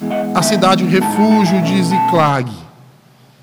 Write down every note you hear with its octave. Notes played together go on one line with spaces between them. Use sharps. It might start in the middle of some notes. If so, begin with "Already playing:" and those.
Already playing: E3 G#3 B3
D#5 F#5
D#3 G#3 B3 D#4 E5 G#5
A2 G#3 D#4 F#5 A5
F#5 A5
F#5 A5
E5 G#5
B2 A3 C#4
F#5 A5